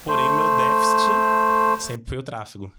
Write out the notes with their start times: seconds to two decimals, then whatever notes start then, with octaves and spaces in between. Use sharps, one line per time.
0.08 A3 C5